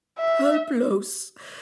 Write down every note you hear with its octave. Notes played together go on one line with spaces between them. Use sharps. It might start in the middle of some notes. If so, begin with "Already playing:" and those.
E5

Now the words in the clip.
hilflos,